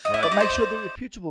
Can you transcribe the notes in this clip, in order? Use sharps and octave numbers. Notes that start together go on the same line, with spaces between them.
D#5
E4
D5
D#4
C5